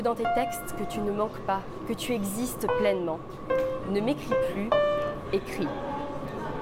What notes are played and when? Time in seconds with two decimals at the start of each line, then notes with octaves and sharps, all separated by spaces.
0.25 F5
2.68 B4
3.50 C5
4.31 C5
4.72 D5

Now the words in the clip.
dans tes textes que tu ne manques pas, que tu existes pleinement. Ne m'écris plus, écris.